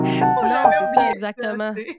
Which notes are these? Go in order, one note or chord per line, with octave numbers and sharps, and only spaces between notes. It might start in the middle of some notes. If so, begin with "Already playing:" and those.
Already playing: C3 D#3 F#3
F#5 A5
F#5 A5
D#5 G5
G5 A#5